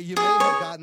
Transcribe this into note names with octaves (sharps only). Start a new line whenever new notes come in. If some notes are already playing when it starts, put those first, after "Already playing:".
G#4
C#5